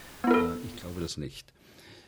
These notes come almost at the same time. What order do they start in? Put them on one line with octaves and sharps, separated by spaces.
B3 E4 A#4 A4